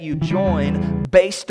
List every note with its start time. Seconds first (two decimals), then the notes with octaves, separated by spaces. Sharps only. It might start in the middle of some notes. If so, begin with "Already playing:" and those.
0.13 D#3
0.22 E3
0.30 C#3 G3
0.47 E2
0.65 E2
0.81 C#3